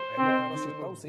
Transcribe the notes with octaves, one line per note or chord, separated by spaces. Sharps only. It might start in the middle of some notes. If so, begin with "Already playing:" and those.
Already playing: C5
C4